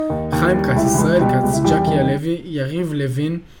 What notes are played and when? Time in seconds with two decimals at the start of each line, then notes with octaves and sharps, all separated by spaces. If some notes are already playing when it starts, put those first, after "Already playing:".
Already playing: D#4
0.10 D#2
0.32 D#2
0.54 G3
0.76 C#2 E4
0.85 G4
0.94 C#2 E3 E4
1.20 B2 G3 G4
1.43 C#2
1.53 E4
1.65 E2 G3 G4
1.87 D#3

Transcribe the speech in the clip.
חיים כץ, ישראל כץ, ג'קי הלוי, יריב לוין,